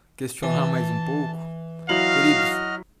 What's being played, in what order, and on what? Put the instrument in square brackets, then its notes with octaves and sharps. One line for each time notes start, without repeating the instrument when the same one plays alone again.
[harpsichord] E3 [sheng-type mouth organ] A5
[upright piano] F#3 E4 F#7 [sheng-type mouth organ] F#4 D#5 F6 [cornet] F5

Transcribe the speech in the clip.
questionar mais um pouco? Queridos,